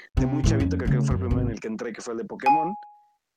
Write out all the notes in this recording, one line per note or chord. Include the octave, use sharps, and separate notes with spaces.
C3
A2 E3
F2 C#4
C#3 A3
F#2
G#1 C3
G#5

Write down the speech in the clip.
de muy chavito, que creo que fue el primero en el que entré, que fue el de Pokémon.